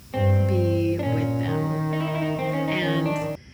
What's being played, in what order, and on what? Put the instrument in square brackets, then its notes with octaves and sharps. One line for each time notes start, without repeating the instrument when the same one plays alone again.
[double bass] G2 [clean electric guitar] C4
[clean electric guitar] D4
[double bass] A#2 [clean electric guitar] C#4
[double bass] D#3
[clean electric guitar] D#4
E4
D#4
E4
D#4
[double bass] D#3 [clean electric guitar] C4
[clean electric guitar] C#4
D#4
[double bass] D#3 [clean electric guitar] C#4
[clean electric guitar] D4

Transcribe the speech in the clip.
be with them. And